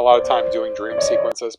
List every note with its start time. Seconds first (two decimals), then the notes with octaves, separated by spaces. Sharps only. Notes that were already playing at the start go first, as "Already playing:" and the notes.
0.12 C5 D5
0.91 D5
0.98 C#5 D#5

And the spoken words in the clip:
lot of time doing dream sequences,